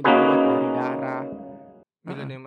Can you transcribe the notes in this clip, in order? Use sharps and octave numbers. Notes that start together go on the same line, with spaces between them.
A#3 C#4 D#4 F#4 G#4 B4